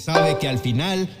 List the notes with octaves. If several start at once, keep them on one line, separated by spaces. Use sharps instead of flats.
G4 D5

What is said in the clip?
sabe que al final